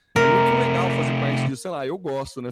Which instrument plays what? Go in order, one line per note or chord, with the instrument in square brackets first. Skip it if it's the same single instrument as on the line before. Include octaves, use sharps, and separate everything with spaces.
[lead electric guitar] C3 A3 [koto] A#4